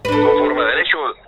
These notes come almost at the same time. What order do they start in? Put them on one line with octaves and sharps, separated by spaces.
B4 D4 A4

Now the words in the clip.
conforme a derecho.